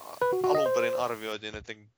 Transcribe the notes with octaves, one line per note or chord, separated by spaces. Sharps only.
B4
F#4
F#4
D#5
C5